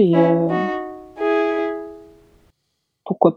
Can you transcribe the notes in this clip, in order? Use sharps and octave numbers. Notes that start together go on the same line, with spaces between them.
C#4 E4
D#4 F#4
E4 G#4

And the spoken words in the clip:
et euh, pourquoi